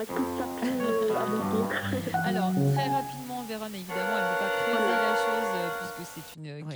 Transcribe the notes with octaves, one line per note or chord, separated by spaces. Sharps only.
F2
C#5
B2
G2
G2
E3
F#5
F#3
C#3
G#5
B3 D4 A#4 C#5 F5 F#5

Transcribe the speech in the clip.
Est-ce que ça peut euh, aboutir? Alors, très rapidement, Vérone, évidemment, elle ne peut pas creuser la chose euh, puisque c'est une euh, Ouais.